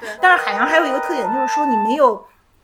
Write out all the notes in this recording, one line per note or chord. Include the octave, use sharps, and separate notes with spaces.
A#4 B4 D#5 G5 A#5 B5
A5